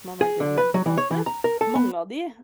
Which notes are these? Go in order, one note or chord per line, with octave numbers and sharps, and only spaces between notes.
G#4
D3
B4
F#3
E3
C#5
E3
A#5
A#4
A4
B3